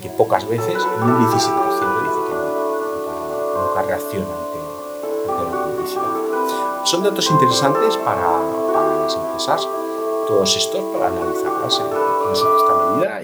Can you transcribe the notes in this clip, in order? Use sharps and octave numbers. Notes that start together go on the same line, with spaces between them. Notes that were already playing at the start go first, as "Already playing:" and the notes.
Already playing: F#3 B3
E4
B3
F#3 A4
B4
F#3 A4
G4
E4 A4
B3 G4
F#3 G4
F#3 B4
A3
D4
A3
D4
A3
D4
A3 C5
D4
A3
D4
A3
D4
E4 A4
C4 G4
G3 F#4
G3 F#4
G4
E4
A4
C4
B4
G3
G3
E4
C4 C5
G3 C5
G3 A4
A3
E4
A3
F#4
E4 G4
A3
E4
A3 G4
E4
A3
E4
A3
E4
A3 F#4
D4 F#4
A3 G4
D4 G4
A3 A4 B4
D4 D5
D5
A3 E5
D4